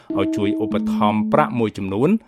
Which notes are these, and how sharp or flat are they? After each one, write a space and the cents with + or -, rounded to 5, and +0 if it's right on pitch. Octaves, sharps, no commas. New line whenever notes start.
D#4 +45
A3 -30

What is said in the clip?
ឲ្យជួយឧបត្ថម្ភប្រាក់មួយចំនួន